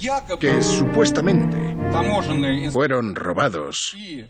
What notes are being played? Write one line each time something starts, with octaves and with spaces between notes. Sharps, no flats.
D3 D#3 F#3 G4 G#4
C3 D4
D3 E3 A#3
F#2 C3 D#3 A#3 F4
C#3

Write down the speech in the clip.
que supuestamente fueron robados